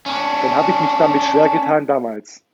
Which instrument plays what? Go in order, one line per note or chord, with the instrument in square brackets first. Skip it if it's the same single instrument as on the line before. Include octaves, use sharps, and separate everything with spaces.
[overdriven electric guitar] C#4 D4